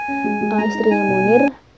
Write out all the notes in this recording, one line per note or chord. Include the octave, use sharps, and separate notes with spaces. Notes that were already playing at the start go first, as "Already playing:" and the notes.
Already playing: G#5
C#4
G#3
G#3
G#3 A#5
D#4
D#4 G#5
B2
A#3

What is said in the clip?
uh, istrinya Munir.